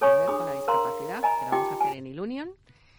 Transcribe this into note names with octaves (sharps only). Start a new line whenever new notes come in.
A4 C#5 G#5 B5 C#6
D4 G#4 B5 D#6
A#4 C5 F5 A#5 C6
D#5 G#5 A#5 B5
D#4 F4 G4 G5 D6
G#5